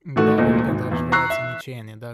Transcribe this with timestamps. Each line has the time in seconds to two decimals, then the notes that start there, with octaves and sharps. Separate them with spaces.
0.16 A1 D#3 A3 F#4
0.38 E1 D2 A#2 D#5
0.68 G#1
0.92 E2
1.12 A#5 C#6 E6 F#6 C7
1.30 E5